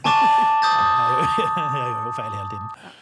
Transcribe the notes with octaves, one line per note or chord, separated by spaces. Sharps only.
G#5 A5 C#6 D6 A6 E7
D#6 G6 A6